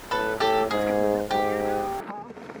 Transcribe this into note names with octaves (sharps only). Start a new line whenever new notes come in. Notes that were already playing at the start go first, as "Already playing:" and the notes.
A2 A4 B4
A2 G4 A4
G#2 G#4
G#2 G4